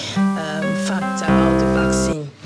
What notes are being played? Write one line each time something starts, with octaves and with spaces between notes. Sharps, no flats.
G3
C#5
C4
C2
F6